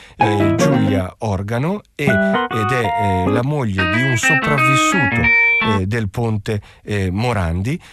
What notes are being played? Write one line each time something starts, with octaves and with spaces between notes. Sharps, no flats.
E4 C5 F#5 G#5
D#2 E4 D#5
B1 F3 A#3 C#4 C#5
D#3 C4
C4
G3 E5 F#6
B3 A#4 F#5 C6
F#4 D6 D#6
F5 A#5
C4 D4 G#4
D#4
E4
C4
A3
D#4
C#4
A#2
A#4
A3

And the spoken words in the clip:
eh, Giulia Organo e, ed è eh, la moglie di un sopravvissuto eh, del ponte eh, Morandi.